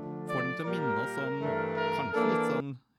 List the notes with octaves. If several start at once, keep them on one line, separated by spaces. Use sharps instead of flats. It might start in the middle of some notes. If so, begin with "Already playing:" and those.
Already playing: D3 F3 A3 D4
D5
A#2 G3 A#3 A#4
G2 E3 A3 D4
A#4
E3 A#3 D4 A4